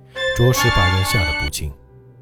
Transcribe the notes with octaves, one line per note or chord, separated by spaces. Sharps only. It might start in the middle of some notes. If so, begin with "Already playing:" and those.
C5 A6
D4 G#5 C#6 F6 A6 C7
D4 F#6 C#7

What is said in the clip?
着实把人吓得不轻。